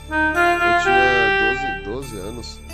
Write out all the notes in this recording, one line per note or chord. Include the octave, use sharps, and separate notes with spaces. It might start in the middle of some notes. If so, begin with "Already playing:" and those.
D#4
F4
F4
G4